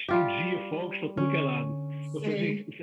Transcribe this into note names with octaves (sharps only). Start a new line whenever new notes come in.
G3 F4 G4
D3 C#4